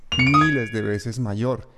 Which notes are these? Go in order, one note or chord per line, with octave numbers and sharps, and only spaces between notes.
F7
C#7
D7
D#6
G#6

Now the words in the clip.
miles de veces mayor.